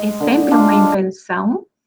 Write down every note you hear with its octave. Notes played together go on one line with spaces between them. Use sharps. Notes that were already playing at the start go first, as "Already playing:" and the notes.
Already playing: G#3
D3
G#3 D4 F4